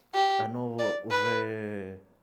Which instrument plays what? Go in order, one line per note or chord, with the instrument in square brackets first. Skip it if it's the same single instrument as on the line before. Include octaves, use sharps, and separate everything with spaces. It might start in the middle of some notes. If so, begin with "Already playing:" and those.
[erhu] G4
D5
B4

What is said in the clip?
оно уже